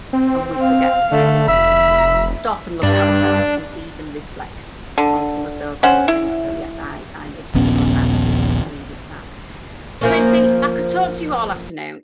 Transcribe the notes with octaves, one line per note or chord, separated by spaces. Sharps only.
C4
F5
D3 A3
F1 E5 B5
G2 D4
D3
C#4 C5 F#5
E4
D#1 A#1 B3 C#4
F3 A#3 C#4